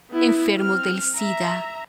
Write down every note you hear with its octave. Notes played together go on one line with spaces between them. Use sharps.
B3 E4
C4 F6
E5 A#5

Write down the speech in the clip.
enfermos del SIDA,